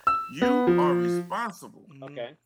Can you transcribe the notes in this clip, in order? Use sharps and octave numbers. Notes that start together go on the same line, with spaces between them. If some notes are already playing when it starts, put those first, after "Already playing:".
E6
B3
F3